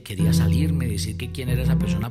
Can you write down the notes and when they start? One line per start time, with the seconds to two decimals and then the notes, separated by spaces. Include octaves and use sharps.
0.19 F1 F2 C#3 E3
1.48 C2 C3 D#3
1.64 E3
1.80 F3